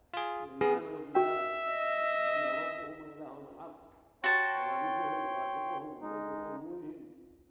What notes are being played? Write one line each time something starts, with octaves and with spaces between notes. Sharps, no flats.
F4 G#4
B3 G#4
F#4 E5 G5
D#5
F#4 C#5 G5 A5 C6
G#3 D#4